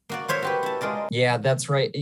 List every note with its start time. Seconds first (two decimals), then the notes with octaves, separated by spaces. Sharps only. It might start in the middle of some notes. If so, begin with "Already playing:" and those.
0.09 A#3 F#4 D5
0.28 F4 C5 C#5 E5
0.42 F#4 G4 B4
0.63 E4 A5
0.81 G#3 F4 A#4 D5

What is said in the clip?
Yeah, that's right.